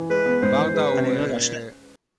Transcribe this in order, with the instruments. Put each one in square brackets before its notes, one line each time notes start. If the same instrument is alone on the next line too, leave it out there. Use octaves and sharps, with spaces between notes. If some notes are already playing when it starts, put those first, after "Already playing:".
Already playing: [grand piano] E3
[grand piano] G#3 [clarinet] B4
[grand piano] B3
[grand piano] G#2 [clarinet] C5
[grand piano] E3
[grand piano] G#3 [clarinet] B4
[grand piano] C#4